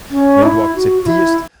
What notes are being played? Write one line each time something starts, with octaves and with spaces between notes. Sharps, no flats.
C#4
E4
F#4
F#4
E4